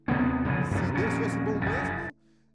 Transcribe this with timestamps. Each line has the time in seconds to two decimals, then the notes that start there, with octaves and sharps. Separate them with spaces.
0.08 D#2 C3 B3 C4
0.45 F2 C#3 E3 F3
0.71 F#2 C3
0.95 D#1 F2 A#2 C#4
1.62 F1 F#2